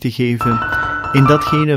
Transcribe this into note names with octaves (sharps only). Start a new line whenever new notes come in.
E6
E6
F#6
F#6
F#6
E6
E6
D6
E6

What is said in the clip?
te geven in datgene